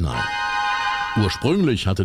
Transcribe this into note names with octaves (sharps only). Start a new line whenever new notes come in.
G#5 A#5 C6 D#6 F#6 G6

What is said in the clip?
Nine. Ursprünglich hatte